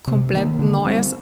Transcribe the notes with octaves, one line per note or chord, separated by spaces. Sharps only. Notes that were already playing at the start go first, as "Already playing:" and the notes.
C3
D#3 A#3
D3
G3 C4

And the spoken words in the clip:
komplett Neues